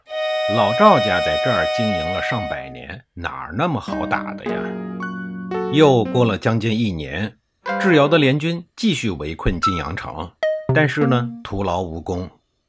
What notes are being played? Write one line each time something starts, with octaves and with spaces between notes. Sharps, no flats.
D#5 F#5
G2 D#4
F#2 A#2 G#4 A#4
C#6 F#6
F#4 A4
C4
G3 B4 C5 F5
E6
D#5
C3
A#3